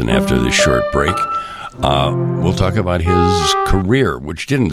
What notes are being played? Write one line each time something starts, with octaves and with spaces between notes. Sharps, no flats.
G3
D5
E6
C3 F3
G#4
G4